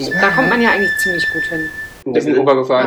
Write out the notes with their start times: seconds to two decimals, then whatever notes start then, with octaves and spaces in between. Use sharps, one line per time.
0.11 A6